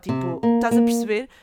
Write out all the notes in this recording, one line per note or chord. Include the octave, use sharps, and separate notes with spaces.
C3
A#3
A#3